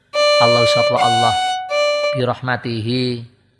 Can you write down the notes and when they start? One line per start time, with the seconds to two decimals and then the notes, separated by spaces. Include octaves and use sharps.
0.15 D5
0.98 F#5
1.71 D5